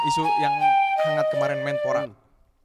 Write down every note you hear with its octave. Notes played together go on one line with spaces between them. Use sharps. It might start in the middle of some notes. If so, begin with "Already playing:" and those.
Already playing: A#5
G#5
G5
D#5
D5